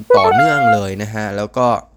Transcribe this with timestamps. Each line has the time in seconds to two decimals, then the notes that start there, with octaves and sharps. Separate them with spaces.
0.10 B4
0.17 C#6
0.24 A4
0.31 F#5
0.38 F5